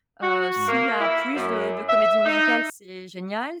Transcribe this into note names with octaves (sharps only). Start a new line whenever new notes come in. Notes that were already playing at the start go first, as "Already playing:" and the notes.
F#4
A#3
E4
F#2
E5
D#4